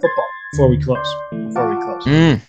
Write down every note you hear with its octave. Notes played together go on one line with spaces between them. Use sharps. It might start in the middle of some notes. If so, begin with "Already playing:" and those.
C6 G#6 A6
D#2 D3
D5 C6 G6
E3 A3
F4 F5 F#5 A5 C#6 D6
A#1 B2 G#3